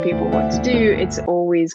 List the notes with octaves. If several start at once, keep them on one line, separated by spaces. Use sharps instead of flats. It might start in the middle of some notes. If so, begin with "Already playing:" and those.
Already playing: E3 C5 D5
D2
D2 E5 F#5
D2
G1
G1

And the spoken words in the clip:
people what to do. It's always